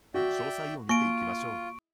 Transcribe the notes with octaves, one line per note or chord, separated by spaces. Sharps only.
F#4 D5 E5 G5
A#3 F4 C#6 D7